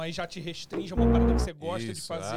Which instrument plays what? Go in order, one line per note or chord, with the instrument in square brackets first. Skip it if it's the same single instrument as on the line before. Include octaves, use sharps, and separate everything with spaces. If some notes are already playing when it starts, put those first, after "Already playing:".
[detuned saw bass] B1 [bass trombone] A#3